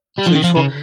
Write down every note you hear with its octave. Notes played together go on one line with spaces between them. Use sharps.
G3
F3
D#3
F3
C#3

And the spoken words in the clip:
所以说